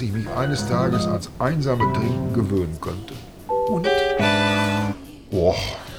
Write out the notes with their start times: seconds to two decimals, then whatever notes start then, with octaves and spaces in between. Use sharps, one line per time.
0.13 G#6
0.26 C#2
0.43 F#6
0.58 G#2
0.71 F3
0.93 D#5
1.80 G#1 F#2 C3 G3 B5
3.49 G4 B4 A5
3.84 G4 G#4 C#5 F#5
4.19 G#2 D4 B4 E5 A5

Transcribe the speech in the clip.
ich mich eines Tages ans einsame Trinken gewöhnen könnte. Und? Och,